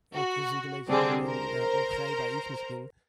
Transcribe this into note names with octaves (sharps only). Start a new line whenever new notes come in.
F#4
D3 G3 C4 D4 G#4
A#4 C5 A#5